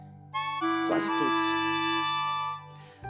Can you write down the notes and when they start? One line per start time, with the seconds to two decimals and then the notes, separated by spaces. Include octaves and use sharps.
0.35 A5 C#6
0.61 E4 F#5 D6
0.91 G#3
1.09 A5 B5 D6